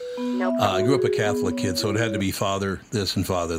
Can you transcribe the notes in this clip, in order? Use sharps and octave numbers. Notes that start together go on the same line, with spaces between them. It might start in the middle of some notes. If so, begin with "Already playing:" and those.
Already playing: B4
B3
E5
F#4
G#4
B3
C#5
E4
C#5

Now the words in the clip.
No Uh. I grew up a Catholic kid, so it had to be father this and father